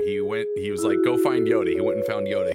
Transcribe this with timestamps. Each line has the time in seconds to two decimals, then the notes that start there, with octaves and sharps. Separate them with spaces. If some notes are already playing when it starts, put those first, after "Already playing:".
Already playing: G#4
0.79 E4
0.86 F#4
1.35 A4
1.75 C#5
1.84 B4
2.31 C#5